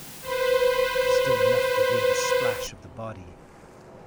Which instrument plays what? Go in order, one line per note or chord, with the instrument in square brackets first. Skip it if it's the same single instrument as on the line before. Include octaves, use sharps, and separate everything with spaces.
[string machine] B4 C5